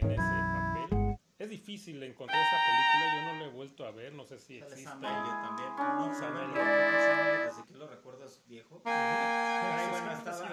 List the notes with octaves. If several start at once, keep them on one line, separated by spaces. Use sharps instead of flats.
E2 G#2 D#3 C#5
B1 F#2 E3 E4 G#6
G1 G#3 E4 F#5
G5 A#5
G#3 E4 G#4
C#4 D4
E3 G#3 E4 D5
A#3 G5 G#5